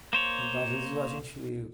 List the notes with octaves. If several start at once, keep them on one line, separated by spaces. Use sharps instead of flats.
A#3 C5 C#5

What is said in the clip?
Então, às vezes, a gente.